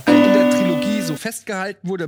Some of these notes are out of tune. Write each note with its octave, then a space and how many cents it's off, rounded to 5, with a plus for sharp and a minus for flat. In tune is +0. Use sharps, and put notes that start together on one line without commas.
B3 +20 D4 +0